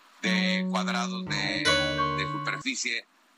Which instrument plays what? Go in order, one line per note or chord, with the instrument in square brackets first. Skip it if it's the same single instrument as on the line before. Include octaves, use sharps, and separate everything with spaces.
[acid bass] F#3
[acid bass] C#2 [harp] D3 D#3
[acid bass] D#2 [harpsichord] B4 C#5
[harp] C6 C#6 G6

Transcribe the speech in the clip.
de cuadrados de, de superficie.